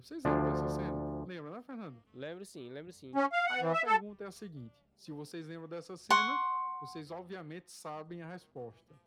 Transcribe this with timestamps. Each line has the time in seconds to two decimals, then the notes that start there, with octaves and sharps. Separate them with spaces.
0.25 D2 F3 D4
3.15 C#4
3.32 F5
3.46 F#5
3.61 E3
3.73 E5
3.87 A4
6.10 F#5 C6 C#6